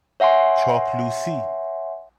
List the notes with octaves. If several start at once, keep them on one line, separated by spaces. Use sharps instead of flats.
C#5 E5 F#5 G#5 C6